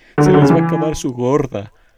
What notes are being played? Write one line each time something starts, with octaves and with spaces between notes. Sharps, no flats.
D3
F#3
D3
C#3
E3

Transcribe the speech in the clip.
se les va a acabar su gorda.